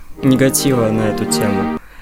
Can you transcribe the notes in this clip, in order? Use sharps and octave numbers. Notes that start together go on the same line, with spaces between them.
D#3 G#3 D#4
D#3 G3 C4 G4
G3 A#3 F4
D#3 A#3 D#4 G4